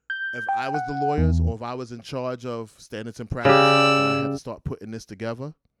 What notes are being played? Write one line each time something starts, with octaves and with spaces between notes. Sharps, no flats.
G6
G5
F#5
E2
C#3 G4 D5 E6